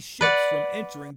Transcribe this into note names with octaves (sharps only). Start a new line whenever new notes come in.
B4 D5 F#5